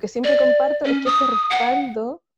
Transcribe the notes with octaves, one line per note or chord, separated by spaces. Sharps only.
D5
C#4
D#6
F#5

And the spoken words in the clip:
que siempre comparto es que este respaldo